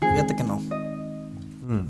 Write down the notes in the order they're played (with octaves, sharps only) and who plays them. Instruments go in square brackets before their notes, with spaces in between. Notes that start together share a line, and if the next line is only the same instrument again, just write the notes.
[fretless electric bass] D#3 G#3 C4 [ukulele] G#4
[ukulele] D#5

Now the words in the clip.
Fíjate que no. Mm.